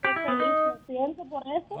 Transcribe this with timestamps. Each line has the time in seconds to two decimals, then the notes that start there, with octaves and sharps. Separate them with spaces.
0.05 G4
0.16 E4
0.28 B3
0.40 D#4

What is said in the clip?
Qué feliz me siento por eso.